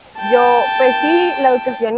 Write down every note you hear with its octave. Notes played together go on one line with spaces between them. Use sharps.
G5 A5